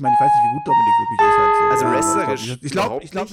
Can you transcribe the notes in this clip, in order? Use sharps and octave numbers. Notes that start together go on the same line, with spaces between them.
G#5
A#5
G#4 A5
E4